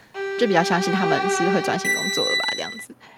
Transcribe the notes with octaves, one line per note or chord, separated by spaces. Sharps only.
G4
B6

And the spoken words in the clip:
就比较相信他们是会专心工作的吧，这样子。